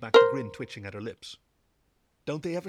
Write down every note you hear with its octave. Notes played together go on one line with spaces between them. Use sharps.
A#4 C5